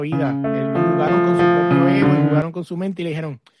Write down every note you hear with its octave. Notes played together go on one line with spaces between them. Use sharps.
C#3
A3
F3
F3
F3
C#3
D3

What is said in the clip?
vida. jugaron con su propio ego y jugaron con su mente y le dijeron,